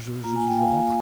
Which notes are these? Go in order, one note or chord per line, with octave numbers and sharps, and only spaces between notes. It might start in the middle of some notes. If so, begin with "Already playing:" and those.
A#3 F4 A#5
G#5
G5
F5 G#5